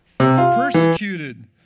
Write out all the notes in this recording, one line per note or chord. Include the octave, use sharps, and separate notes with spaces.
C3
F4
E3